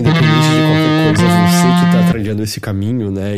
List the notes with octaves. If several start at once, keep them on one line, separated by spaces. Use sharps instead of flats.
D#3
E3
D#3
F3